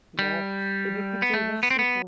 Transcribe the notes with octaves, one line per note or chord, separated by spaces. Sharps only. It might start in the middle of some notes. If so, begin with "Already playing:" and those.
G3
B3
A3
B3
C4
B3